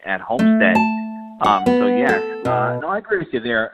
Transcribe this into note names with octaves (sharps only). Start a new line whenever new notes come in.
A3
A5
F#5
B3
A4
B2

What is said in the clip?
at Homestead. Um, so yeah, uh, no, I agree with you there.